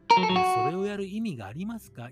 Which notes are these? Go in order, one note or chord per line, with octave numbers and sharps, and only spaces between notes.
A#4
F#3
A4
F#3
F#4